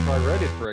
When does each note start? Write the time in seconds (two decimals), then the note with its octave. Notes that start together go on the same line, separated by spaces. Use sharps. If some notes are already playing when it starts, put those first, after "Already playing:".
Already playing: E2